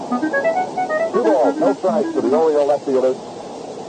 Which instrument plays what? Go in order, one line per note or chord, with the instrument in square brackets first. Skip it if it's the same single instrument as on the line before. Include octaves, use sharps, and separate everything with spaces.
[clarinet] B3
D#4
C#5
E5
F#5
F#5
D#5
E5
F#4
E4
D#4
C#4
D#4
C#4
A3
E4
D#4
C#4
B3